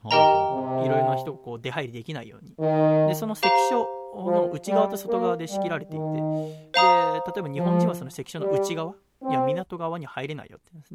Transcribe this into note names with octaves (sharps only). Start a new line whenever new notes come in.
D#3 G4 A#4 D#5 G5 A#5
C3
D#3
G4 C5 F5 A#5
F3
G3
A#3
G3
D#3
C5 F5 A#5 D#6
F3
G3
C4